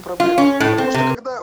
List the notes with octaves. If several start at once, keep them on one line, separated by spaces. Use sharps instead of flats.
F4
C#4
A2
C4
C3